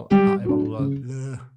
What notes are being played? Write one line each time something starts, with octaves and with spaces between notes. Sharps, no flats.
G3 G4
D4 F#4
C#3